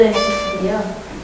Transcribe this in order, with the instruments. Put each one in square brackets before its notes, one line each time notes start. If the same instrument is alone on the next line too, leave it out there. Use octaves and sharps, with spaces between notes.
[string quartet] D5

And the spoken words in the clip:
l'industrie